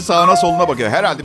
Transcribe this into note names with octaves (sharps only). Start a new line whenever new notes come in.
D#6
C#6
F5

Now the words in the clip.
sağına soluna bakıyor. Herhalde